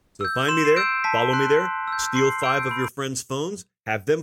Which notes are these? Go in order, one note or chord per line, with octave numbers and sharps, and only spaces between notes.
E6 G6
C6 E7
C7
E6 G6 D7
A5 B6
C6 F#6
C6
E6 G6
C6 C7
E6 G6 D7
B5